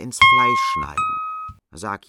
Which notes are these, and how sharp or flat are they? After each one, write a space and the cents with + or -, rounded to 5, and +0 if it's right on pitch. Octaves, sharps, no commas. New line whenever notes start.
C6 +45
D#6 +30